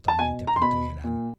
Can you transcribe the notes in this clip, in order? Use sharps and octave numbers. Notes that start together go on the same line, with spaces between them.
A5
B2 G#5
A#5
C6
B2 B5
A#2